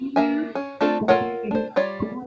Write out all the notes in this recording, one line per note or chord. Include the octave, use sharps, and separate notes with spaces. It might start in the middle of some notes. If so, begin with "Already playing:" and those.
A#3 E5 G#5
C#4
A3 C4 D4 F4 A4
F4 A4 A#4 C#5 F#5
D4 C5
G3 F4 C#5 D5